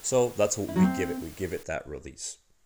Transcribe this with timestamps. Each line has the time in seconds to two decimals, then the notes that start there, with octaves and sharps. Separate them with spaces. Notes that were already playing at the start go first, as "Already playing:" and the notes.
0.69 E4
0.76 F#3
0.83 C4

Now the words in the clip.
So that's what we give it. We give it that release.